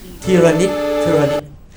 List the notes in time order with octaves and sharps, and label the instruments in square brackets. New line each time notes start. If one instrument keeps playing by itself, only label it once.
[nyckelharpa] D4 [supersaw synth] A4
[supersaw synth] G#4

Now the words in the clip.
ทีละนิดทีละนิด